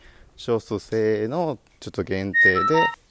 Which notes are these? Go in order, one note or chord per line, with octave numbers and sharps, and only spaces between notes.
A#6
E6
A#5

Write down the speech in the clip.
少数制のちょっと限定で